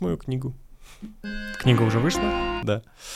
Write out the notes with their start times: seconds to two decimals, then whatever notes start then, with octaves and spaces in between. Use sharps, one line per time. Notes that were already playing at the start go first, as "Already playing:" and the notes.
1.24 G#3 C5 F#6 G#6
1.64 D#3 E3 F#3 C4 C#4 A#4
2.15 A1 G#3 D#4 F4 A#5